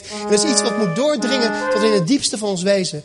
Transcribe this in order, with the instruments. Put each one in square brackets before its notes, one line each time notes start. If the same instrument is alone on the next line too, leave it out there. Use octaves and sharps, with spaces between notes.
[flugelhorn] G#3
[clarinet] D5
[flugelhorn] G#3 [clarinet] D4
[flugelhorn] C5